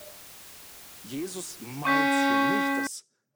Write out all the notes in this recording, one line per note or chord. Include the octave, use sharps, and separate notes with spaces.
C#4 C#6 G6 B6